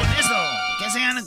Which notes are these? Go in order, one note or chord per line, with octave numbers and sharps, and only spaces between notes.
F#5 D6 F6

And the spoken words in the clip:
¿Qué se ganan